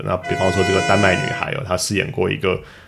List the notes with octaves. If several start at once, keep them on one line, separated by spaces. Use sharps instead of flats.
C#3 E3 B4 F5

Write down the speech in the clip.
那比方说这个丹麦女孩哦，他饰演过一个